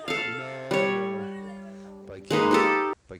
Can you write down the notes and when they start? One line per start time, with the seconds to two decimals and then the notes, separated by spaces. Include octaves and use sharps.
0.08 A4 F5
0.71 G3 C#5
2.30 G#3 A#3 D#4 B4
2.51 D#4 G4 A4